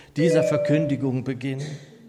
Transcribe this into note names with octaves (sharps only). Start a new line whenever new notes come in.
B4
D#5
D5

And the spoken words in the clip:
dieser Verkündigung beginnen.